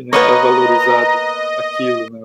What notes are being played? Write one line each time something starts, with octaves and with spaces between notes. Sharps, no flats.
A#3 B3 B4 C#5 D#5 A#5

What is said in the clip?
né, é valorizado aquilo, né?